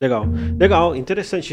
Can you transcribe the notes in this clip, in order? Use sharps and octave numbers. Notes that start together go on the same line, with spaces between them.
F1 E2 A#3